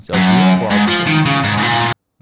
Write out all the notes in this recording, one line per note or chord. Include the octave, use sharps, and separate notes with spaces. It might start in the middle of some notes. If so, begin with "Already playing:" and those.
F#2
G#2
F3
D#3
C#3
G#2
G#2
A#2